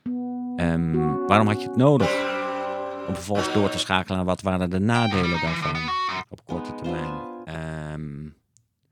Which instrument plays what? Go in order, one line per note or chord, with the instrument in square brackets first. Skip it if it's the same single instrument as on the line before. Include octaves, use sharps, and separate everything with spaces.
[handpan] B3
F#4
C#4
[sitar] F#2 G3 C4
A#2 F#3 D#4
[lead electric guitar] G5
C2
G3
D#4
E3
D3
B3
F#4
F#2
[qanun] G#3 B3 D#4
B3 D4 F4 C5
G#5 A5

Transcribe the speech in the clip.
Ehm, waarom had je het nodig? Om vervolgens door te schakelen naar wat waren de nadelen daarvan op korte termijn? Ehm,